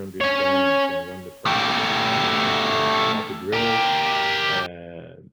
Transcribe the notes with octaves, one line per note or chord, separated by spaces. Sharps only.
C#4 C#5
A3 G4
G4 A#4